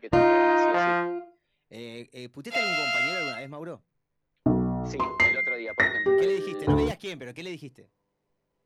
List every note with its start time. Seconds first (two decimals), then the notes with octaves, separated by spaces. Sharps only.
0.13 D#4 F4
0.74 F3
2.52 E5 F5
4.46 B1
5.00 C6
5.20 C7
5.80 A#6
6.06 G4
6.67 D2